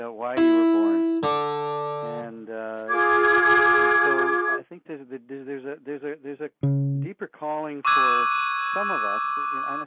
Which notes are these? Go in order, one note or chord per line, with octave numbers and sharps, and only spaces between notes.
E4
D3
F4 G#4 D6 G#6
C#3
C#6 D6 E6 F#6 G#6 D#7